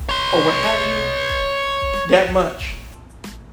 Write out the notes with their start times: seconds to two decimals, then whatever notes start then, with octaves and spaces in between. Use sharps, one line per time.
0.09 C#5 C6